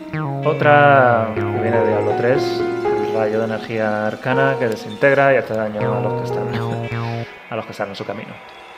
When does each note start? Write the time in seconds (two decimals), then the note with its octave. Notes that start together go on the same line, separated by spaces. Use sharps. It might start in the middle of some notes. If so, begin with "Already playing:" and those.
Already playing: D#4
0.13 D#3
0.25 C#3
0.62 B2
0.87 A#2
1.12 G#2
1.36 G#2 F4
1.54 F#4
1.73 A#4
1.92 G#4
2.10 A#2 F#4
2.35 F4
2.60 F4
2.85 G#4
3.54 D#3
3.58 F3
3.83 F#3
4.08 G#3
4.32 F#3 A#4
4.57 G#3
4.81 F#3
5.06 D#3
5.30 C#3
5.56 B2
5.79 B2 A#4
6.05 A#4
6.30 G#4
6.54 A#2
6.91 A#2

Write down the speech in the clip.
Otra que viene de Diablo 3, el rayo de energía arcana que desintegra y hace daño a los que están a los que están en su camino.